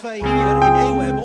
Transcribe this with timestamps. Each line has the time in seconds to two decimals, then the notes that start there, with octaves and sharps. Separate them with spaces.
0.21 C#2 C#3 C4 G#4
0.62 G5